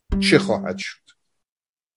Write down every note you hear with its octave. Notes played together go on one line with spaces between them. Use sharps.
G3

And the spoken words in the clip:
چه خواهد شد.